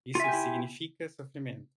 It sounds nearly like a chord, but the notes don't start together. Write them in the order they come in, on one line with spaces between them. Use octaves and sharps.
F4 E5 G#5 G4 E4